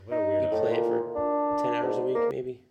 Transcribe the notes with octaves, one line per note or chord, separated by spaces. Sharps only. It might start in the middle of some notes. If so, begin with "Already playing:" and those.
D#4
A2
A#2
D4
G#2
A#3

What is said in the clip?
What a weirdo. You play it for 10 hours a week, maybe.